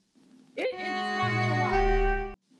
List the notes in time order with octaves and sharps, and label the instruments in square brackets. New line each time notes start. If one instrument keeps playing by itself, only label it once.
[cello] G#3 F#4
[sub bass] A#2
[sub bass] D1 [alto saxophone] G4